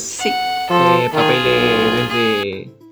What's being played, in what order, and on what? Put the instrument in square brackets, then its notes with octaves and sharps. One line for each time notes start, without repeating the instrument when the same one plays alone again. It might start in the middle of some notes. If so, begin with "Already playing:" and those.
[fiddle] F#5
[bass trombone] F3 [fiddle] A4
[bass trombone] D#3 [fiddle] F4 G#4
[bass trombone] B1
[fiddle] G#4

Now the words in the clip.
sí. Eh, papeles desde